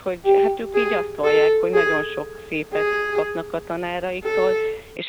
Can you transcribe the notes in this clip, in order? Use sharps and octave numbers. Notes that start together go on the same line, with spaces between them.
G4
G#4
A4
G#4
G#4
A4